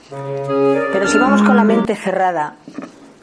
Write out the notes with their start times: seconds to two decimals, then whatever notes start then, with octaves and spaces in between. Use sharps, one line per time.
0.11 C#3
0.47 C#4 G#4
0.74 A#4 D5
1.03 C#2 C4 D4 A5 F6
1.26 G#3
1.67 D#3 F#3 G#3 B3 E4 G4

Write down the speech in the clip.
pero si vamos con la mente cerrada,